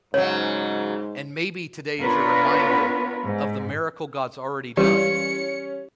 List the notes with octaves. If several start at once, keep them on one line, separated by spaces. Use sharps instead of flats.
G#2 C#3 F#3 C#5
B3 D4 F4 A#4 B4 C#5
G#2
E3 G3 C#4 F4 G4 C#7